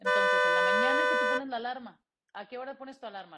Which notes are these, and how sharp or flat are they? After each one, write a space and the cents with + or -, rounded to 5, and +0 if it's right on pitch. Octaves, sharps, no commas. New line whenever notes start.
B4 +30 D5 +20